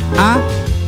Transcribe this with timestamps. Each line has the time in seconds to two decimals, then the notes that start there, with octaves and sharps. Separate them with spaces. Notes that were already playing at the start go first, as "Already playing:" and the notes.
Already playing: E2
0.12 C3 G#4 C5
0.35 C3 A4 C#5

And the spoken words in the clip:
a